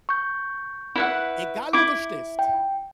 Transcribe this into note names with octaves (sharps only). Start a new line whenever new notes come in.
C#6 G6
E4 B4 F#5
E4 D6
G5